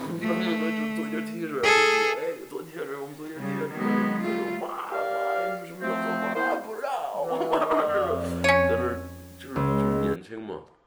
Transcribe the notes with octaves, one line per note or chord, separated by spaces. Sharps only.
A3
G#4 A4
C#3 G3
D#3 F#3 G#3 B3
G3 A3 F4
G4 A#4 D5 F5
F3 A3 C4
A#3 B3 E4 A#4 C5
F2
C#4 C#5 D#7
C#2 G#3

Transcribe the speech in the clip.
弄吧，就做一点 T 恤什么的。哎，做贴纸，我们做一点贴纸什么的，就哇哇，哎，你们什么时候做板啊？不知道。但是就是就是年轻嘛，